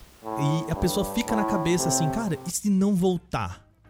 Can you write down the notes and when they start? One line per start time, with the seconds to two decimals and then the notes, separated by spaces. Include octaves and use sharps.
0.24 A2
0.75 G2
1.27 A2
1.78 C3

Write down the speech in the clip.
E a pessoa fica na cabeça assim, cara, e se não voltar?